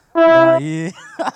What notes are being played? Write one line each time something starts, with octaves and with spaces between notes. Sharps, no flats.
E4